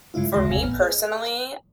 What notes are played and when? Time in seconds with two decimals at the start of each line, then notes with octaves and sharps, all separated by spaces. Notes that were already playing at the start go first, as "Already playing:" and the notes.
0.14 G2 C#3 G#3 E4 F4
0.33 D2 C#3 G#3 E5 C6 A#6
0.47 G1 D#2 C3 F5 G#5
0.63 A1 B3 F6
0.80 G#4 D#5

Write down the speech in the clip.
for me personally,